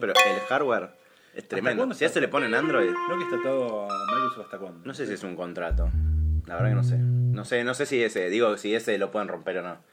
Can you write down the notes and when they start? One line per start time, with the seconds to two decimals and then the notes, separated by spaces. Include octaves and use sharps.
0.15 C5 F#5 C#6 A6 B6 D#7
2.38 A#4
2.63 F4
2.96 C6
3.90 D#6 E6
4.08 D#5 D6 F6
5.70 A#1
5.93 D#2
6.59 B2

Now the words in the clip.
Pero el hardware es tremendo. Si ya se le pone en Android, Nokia está atado a Microsoft hasta cuándo. no sé si es un contrato. La verdad que no sé. No sé, no sé si ese, digo, si ese lo pueden romper o no.